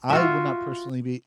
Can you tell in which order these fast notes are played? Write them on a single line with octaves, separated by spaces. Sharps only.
E5 F#4 F4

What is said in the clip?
I would not personally be.